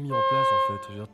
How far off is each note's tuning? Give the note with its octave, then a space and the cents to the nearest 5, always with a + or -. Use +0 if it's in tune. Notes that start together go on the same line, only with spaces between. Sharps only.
C5 +35